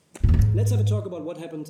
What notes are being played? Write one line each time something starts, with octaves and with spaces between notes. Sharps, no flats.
A2
E2
A#2
G#2